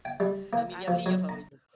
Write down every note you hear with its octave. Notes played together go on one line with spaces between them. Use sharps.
G5
G3
A#3
F3
F#3
A#5